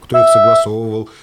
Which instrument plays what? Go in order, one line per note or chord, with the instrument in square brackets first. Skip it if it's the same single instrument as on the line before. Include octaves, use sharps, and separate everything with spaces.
[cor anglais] E5